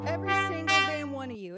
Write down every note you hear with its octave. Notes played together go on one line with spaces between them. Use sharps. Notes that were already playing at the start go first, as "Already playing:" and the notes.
Already playing: G2
G4
G4